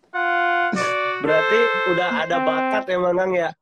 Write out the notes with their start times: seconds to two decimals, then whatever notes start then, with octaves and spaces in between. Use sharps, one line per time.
0.15 F4 F#5
0.76 F#4 D5
1.27 A4 C5
2.33 C4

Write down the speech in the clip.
berarti udah ada bakat emang Kang ya?